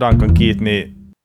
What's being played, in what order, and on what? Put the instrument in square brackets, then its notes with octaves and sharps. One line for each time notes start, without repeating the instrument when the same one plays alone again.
[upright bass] A#2
D#3
E2
G3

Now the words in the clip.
Duncan Keith, niin